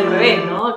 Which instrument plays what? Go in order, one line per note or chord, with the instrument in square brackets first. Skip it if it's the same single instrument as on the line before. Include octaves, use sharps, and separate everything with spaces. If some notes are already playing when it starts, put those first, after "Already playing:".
Already playing: [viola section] F3 A3 E4 G4 D5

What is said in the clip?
al revés, ¿no?